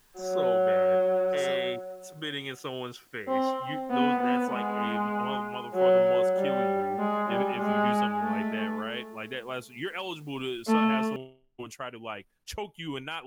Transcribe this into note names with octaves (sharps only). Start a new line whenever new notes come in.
F#3
C4
B3
B3
G#3
F#3
G3
G#3
G3
G#3
A3
A3